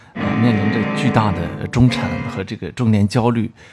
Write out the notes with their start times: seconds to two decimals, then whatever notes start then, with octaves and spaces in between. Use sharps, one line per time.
0.16 A#2 D3 D#3 F#3 G#3 C4
1.87 C#3 A#3 B3 C5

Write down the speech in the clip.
啊面临着巨大的中产和这个中年焦虑，